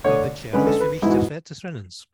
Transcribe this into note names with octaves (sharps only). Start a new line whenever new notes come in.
D3 A3 D4 C#5
D3 G#3 C#4 B4
A4
B4
G#2 E3 G#3 B3 E4
F#4